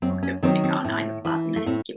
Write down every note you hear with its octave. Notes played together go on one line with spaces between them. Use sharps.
F#2 C4
C#4
D#3 F#3 C4
C4
A2
E3
A3
A2 C4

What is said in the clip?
onko joku, mikä on ainutlaatuinen hetki